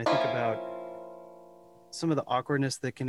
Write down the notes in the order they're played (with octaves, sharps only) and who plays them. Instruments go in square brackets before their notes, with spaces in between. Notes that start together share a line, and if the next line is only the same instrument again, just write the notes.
[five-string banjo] F3 A#3 C#4 E4 F4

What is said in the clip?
i think about some of the awkwardness that can